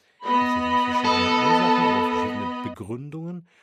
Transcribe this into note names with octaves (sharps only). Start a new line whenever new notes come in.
B3 D#5 B5
A4